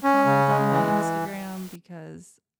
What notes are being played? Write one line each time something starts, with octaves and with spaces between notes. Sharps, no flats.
C#4
C#3
G#3
E3